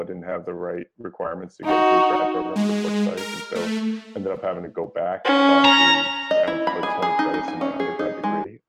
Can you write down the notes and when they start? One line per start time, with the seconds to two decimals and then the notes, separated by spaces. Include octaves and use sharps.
1.64 D#4 F#4
2.56 G#3
3.17 A#4
3.55 A3
5.25 C#4
5.65 A#5
6.31 D#5
6.47 E4
6.67 B5
6.83 G#4
7.02 G#4
7.19 D#4
7.34 D#4
7.48 G#5
7.61 C#4
7.80 G#4
7.99 D#4
8.24 G#3